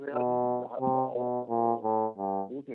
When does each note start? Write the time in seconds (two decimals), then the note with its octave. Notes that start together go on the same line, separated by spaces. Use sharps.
0.14 B2
0.81 C3
1.16 B2
1.49 A#2
1.83 A2
2.18 G2